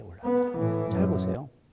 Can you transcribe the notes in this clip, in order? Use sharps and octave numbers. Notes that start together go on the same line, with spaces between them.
B3
A2 E3
F#2